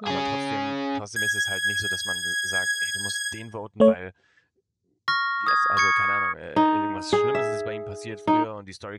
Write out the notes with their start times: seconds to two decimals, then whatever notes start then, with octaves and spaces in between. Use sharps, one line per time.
0.08 C#4 G#4
1.16 G#6
3.80 A3 C#5
5.08 C#6 F6 A#6
5.47 D#6 G#6
5.77 C#6 G#6 C#7
6.56 D#4
7.13 G#4
7.35 E5
8.27 D#4